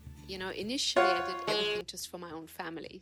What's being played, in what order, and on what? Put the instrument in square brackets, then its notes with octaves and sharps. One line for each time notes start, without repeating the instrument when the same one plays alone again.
[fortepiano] F4 C#5 F#5
[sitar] G#3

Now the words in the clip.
you know initially i did everything just for my own family.